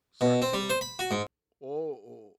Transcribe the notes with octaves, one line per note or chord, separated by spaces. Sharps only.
B2
C4
G3
C5
B5
F#4
G#2